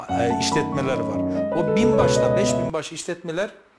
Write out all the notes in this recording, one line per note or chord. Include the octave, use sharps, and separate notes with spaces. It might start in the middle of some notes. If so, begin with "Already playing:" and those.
F#2 F#5
A3 A5
D#3 B5
F#2 C#6
C#4 D#5
F#2 D#5
G#3 D#5
B4
G#3
A4
C#2 A4
C#5
B2 B4
D#5
G#3
D#5
B3
E5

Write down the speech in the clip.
işletmeler var. O 1000 başla 5000 baş işletmeler